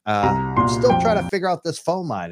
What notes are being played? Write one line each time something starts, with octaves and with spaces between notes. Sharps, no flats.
C2 A#5
A#2 C6
F2 G5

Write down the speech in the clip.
Uh, I'm still trying to figure out this phone line.